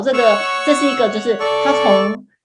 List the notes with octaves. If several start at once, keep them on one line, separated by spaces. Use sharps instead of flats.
C#5 F#5 C#6 E6
A4 D5 C#6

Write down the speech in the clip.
这个这是一个就是他从。